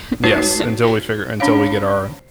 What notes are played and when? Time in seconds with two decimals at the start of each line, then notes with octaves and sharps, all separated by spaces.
0.24 D#4 F#4 B4 C#5 A5
1.40 C#4 D4 C#5 F5